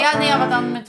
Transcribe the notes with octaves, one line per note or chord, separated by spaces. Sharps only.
C3 D#3 A3
D3 F3
D3 F3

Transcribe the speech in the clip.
Ja, nee, aber dann mit